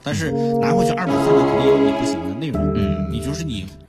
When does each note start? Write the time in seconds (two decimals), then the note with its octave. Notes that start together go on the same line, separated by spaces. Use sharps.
0.24 C#3 A#3
1.07 C#2 C#4 E4 G#4
2.53 D#2 D3 G3 E5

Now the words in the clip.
但是拿回去二版三版，肯定也有你不喜欢的内容。嗯，你就是你